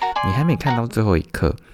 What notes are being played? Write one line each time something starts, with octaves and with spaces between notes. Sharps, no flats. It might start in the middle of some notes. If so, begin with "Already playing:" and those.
F#4 A#4 A#5
D5 G#5 C6
F#4 F#5 A#5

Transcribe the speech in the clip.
你还没看到最后一刻，